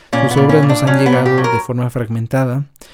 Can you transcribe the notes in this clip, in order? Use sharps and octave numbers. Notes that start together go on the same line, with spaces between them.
A#2 C#4
B3
A#2
C#4
A#2
D4
F#3 C#4
B3
A#2
G4
F#3
A#4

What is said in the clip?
sus obras nos han llegado de forma fragmentada.